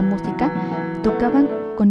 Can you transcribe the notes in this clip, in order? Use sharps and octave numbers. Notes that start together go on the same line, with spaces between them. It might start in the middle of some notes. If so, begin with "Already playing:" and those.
Already playing: E3 F#3
F#3
E3
F#3
E3
A3
B3
D4
A3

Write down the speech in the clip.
música, tocaban con